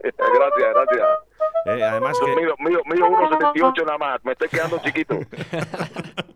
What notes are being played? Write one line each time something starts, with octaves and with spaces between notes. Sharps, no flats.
C5
B4
C#5
D5
C#5
D5
D#5
D#5
D#5
E5
D#5
E5
C#5
C5
B4
A4
A4
D#4
D#4
D4
C4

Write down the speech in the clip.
gracias, gracias. Eh, además que... Mío, mío, mío 1.78 nada más, me estoy quedando chiquito.